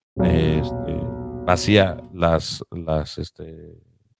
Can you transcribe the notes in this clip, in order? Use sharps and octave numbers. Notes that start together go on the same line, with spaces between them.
D#1 B1